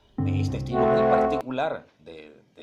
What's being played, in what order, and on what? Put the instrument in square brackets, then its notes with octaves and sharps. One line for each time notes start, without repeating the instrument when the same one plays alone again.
[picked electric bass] G2 D3 C4
C2
[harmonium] A3 C4 F#4